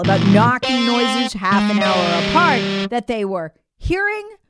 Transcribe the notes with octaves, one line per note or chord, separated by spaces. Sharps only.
A#2 E3
C5 G5
G#3
G3 D#5